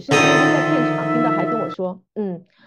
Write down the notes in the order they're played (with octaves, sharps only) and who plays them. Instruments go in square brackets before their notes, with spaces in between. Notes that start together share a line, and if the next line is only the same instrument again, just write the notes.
[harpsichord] D3 A4 D#6 [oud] D#3 F3 [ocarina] D#4 [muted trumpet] E5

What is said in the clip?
甚至那天在片场，冰岛还跟我说：“嗯，